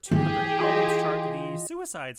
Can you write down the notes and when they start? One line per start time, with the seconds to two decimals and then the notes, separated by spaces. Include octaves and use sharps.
0.11 E3 G4 G#4
0.61 F4 D#5